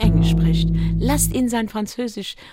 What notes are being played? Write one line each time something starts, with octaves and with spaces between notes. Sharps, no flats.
G#1 E3